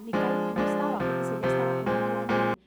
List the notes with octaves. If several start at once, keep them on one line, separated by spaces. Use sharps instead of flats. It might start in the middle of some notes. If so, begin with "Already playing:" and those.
F3 G#3 D4
F3 G#3 D4
C3 F3 C4
C3 F3 C4
A#2 G#3 C4
A#2 G#3 C4